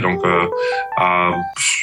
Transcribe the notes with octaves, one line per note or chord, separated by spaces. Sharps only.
G4
A4
B4
G5
A5
G5